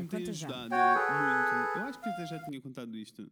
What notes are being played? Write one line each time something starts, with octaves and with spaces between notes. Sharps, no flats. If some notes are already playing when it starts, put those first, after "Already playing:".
F#4 C#5 G5
G#4 A4 B4
F5